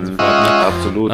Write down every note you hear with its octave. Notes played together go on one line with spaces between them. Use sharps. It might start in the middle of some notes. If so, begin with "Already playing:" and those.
G#3 C#4 F4 D#5 E5 F#5
F2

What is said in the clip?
und so mhm. fort. Ne? Absolut.